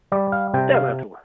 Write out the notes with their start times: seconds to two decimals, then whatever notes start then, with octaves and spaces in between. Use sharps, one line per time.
0.12 G3 D5
0.32 F5
0.54 C3 G5
0.74 F5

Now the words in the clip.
Det är vad jag tror.